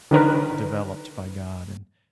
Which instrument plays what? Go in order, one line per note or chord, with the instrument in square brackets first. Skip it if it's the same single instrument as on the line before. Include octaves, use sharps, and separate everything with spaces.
[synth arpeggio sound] D3 D#3 A#4 B4